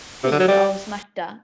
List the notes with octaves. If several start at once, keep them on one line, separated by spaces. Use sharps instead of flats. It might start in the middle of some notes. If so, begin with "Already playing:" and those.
C3
D3
F#3
G3